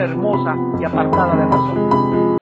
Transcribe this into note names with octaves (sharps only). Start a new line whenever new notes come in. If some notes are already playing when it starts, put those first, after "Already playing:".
Already playing: C3
F3 B3
C3 B5
F3 B3
F2
D#3 G#3 C4
F2 B5
D#3 G#3 C4
C3 B5
F3 G#3
C3 B5
F3 G#3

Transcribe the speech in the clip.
hermosa y apartada de razón.